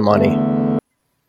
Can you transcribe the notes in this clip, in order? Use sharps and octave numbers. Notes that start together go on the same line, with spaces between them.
E2 D3 A3